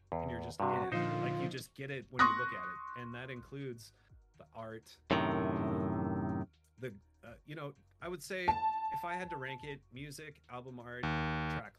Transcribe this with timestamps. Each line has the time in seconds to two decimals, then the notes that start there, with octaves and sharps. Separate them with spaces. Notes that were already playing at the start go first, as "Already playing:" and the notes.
0.12 E2
0.60 G2 C3 F#4
0.92 A#2 D3 F3 D#4 F4 C5
2.19 C6 C#6 D#6 F#6 A#6
5.11 F#2 A2 C3 D#3
8.48 A5
11.03 D#2